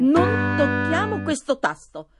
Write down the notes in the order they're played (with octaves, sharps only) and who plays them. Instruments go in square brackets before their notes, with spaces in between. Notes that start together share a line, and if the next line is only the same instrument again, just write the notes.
[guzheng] G2 [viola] B3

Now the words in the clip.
Non tocchiamo questo tasto.